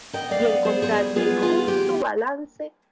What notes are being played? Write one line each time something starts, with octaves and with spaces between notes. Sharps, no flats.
B3 D#5 G5
D5 F5
B3
B3 G#4 C5
G#4 C5
G3
B3 F4 G#4
D#3 F4 G#4
B3 G4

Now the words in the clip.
y encontrar el justo balance